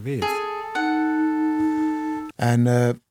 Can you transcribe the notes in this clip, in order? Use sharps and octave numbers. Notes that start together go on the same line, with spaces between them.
G#4 A4
D#4 F#5